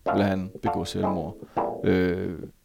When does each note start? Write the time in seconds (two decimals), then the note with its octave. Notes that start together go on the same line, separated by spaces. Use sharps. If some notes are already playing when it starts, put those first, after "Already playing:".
0.06 F#2 D#4 F4 E5 F5 A5
0.65 F4 F#4 A4 D5 F5
1.03 G#3 A3 C4 D4 E4
1.57 A1 E2 A#2 G3 C#4 A5